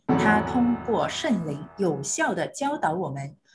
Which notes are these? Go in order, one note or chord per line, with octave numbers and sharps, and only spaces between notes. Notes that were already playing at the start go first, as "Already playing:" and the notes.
G#1 E2 B2 F#3 A4 F#5